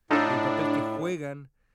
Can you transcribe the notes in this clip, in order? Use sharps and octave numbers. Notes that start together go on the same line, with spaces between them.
A2 D4 D#4 F4 A4